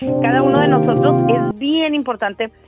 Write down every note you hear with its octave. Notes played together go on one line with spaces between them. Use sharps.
C4
C3 D4
G4
F4
D#3 A#3
G4
G4
C3 F4
F4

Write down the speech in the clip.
Cada uno de nosotros es bien importante